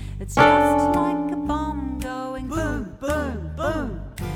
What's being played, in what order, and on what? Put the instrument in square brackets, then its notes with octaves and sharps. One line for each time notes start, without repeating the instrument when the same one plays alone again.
[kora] C#4 D4 A4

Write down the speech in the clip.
It's just like a bomb going boom, boom, boom.